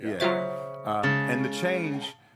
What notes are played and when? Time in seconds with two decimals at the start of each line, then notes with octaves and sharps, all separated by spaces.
0.20 C#3 F#3 F4 C5 C#5 E5 D7
1.03 C#3 G#3 A5